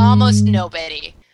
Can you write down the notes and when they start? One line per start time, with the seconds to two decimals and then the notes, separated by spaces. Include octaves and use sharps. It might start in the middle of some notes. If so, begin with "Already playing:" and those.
Already playing: G#2 G#3